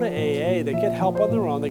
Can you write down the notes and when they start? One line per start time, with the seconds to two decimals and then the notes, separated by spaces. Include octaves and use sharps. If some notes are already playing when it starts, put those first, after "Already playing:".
Already playing: F3
0.17 A#2
0.45 A#2
0.73 F3 E5
1.01 F3
1.15 C5
1.29 A#2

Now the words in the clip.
to AA, they get help on their own, they